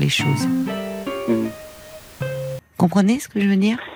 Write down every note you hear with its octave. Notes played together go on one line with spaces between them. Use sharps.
A2 D3 F#5 A#5
F3 C4
G3 G4 A4 A#4 D5 E5
C#4 F4 G4 C#5
D#5
C#3 C5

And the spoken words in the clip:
les choses? Mhm. Comprenez ce que je veux dire?